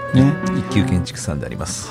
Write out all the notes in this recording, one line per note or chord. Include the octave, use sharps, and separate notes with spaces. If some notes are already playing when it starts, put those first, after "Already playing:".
Already playing: C#5
F#3
F#3
C3